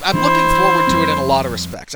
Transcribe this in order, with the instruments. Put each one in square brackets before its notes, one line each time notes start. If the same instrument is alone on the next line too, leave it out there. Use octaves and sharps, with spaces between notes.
[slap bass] E3 D4 [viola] E4 C5
[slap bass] F2 G3 C4